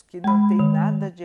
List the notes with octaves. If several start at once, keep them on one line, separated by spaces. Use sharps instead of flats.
G#3 B5
D#3